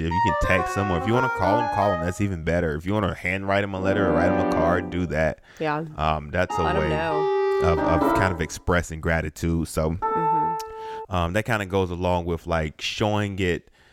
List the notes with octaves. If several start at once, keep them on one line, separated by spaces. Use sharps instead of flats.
A#5
D5
C5
F#4
C4
A#4
D4
G#5
D#5
F3 F#3 B3 D4 G4 D5
G#4 A#5
G4
D4 D#4 G4 D5
C#3 E4 A4 A#4
A4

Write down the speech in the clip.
If you can text them or if you want to call them, call them. That's even better. If you want to handwrite them a letter or write them a card, do that. Yeah. Um, that's a Let way know. of, of kind of expressing gratitude. So um, that kind of goes along with like showing it